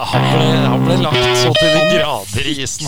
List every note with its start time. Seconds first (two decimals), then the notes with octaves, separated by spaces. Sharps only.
0.14 C2
1.12 B2 F#4
1.56 D#5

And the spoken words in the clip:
Han ble, han ble lagt så til de grader i isen.